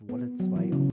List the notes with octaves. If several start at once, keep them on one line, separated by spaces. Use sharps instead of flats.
B3
F#3
E3
C#3